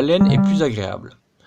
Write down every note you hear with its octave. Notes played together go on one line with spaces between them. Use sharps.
G3
C#3
G3